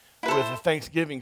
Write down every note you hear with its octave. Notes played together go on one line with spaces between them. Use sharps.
E4 A4 B4 C5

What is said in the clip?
with a Thanksgiving